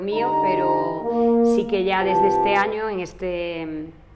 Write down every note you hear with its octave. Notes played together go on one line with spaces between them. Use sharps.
D3 D#4 G4 A#5
A#3
C2 F4 G4 B4 A5